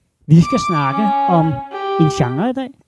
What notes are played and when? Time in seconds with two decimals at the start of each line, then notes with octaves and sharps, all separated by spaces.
0.43 D6
0.89 C#4
1.72 G4